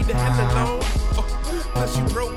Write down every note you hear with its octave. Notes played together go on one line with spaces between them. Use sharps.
B2
B2
C3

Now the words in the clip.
the hell alone. Uh, plus, you broke